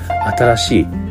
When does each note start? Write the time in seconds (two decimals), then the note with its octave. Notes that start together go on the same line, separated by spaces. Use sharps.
0.10 F5
0.21 A5
0.32 F5
0.43 F5